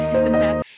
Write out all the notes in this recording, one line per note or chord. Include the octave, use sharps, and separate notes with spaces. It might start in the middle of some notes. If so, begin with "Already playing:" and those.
Already playing: D#2 D#3 A#3 D#4 D#5
C5
D#5